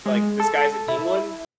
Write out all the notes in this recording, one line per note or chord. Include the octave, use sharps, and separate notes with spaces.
G#3
A4
E4